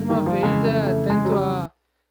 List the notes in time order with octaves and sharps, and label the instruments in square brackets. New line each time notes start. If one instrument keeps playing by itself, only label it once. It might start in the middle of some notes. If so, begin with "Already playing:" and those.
Already playing: [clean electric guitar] G2 D3 G3 A#3 D#4
[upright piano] D#3
F3
[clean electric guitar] F2 C#3 E3 [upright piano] G#3
[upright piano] A3
A3
G#3
F#3
G3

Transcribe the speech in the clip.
uma vez, é, tanto a